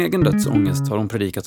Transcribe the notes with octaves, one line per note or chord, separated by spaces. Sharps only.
D3
G#3
C#3
D4
C#3